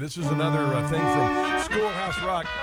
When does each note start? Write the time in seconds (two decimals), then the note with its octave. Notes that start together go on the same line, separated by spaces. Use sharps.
0.22 D3 D4
0.94 D4 F#4